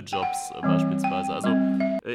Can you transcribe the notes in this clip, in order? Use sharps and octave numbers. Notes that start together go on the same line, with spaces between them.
G5
F#5
E3 G3 C4
G5
G3 C4
E5